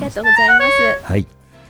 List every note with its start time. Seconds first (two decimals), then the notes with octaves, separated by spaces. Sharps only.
0.25 A5
0.36 A#5
0.48 F#5
0.60 C#5